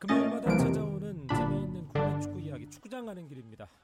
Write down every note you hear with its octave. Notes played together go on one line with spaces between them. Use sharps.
A#2 A3 C#4 D#5 A6
C2 E3 F3 A#3 D7
F2 C3 D#3
G1 A#2 D4 B5
G1 D3 D4